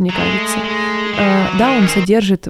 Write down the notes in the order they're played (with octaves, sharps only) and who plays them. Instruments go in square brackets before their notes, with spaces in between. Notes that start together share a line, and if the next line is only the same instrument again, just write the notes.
[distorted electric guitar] F#3
[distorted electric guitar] G#3 [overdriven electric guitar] A3
[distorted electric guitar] G#3
[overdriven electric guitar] E3 [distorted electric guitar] G#3
[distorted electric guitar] F#3
[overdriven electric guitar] D#3 [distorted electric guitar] G#3
[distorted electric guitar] C#4
C4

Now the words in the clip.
мне кажется. Да, он содержит